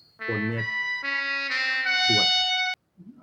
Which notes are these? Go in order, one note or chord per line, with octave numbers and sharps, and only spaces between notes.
A3
B5
C#4
C4
F#5